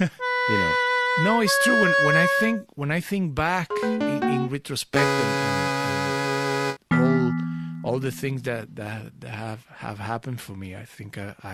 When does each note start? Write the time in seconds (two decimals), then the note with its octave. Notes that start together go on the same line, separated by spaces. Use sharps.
0.22 B4
1.47 C#5
3.70 G#4 C6
3.83 A3 B4
4.00 D4
4.22 A#3 F#4
4.94 C#3 G#4 B4
6.91 E3 B3 F6 B6